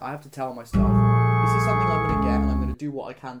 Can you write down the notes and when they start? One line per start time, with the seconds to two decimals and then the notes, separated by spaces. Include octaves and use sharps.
0.73 A#1 G3 A3 G#4 C#6
2.09 C#2